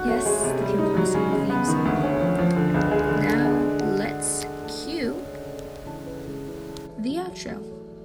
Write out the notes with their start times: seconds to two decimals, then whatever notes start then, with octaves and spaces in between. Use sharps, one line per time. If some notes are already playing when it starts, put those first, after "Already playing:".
Already playing: F#4
0.08 A3
0.25 G#3
0.43 C3
0.61 G3
0.79 D#4
0.97 F#3
1.14 C#3
1.33 G#3
1.50 B3
1.68 D#3
1.85 D2
2.03 C#4
2.21 F3
2.39 F3
2.56 D3
2.74 C#2
2.91 G#3
3.09 D3
3.27 D3
3.45 G#3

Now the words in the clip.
yes, the Kim Possible theme song. Now let's cue the outro.